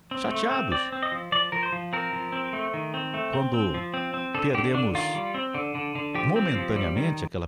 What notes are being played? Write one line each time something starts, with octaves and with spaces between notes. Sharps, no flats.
C4
A3
C4
C4 D5
C4
D#5
F3
F3 D5
F3 A#4
C5
F3
C4 A#4
F3
C4
A3
D#3
C4
A3
C4
C4
F3
C4
C4
D3 A4
D3 G4
D3 D4
D#3 F4
G3
C4
D3
D3
D3
F3 G4
C4
F3
G3
D#3